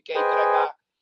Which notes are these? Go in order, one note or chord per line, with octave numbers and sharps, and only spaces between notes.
G#4 B4 C5 D#5 G5 G#5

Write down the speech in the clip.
quer entregar,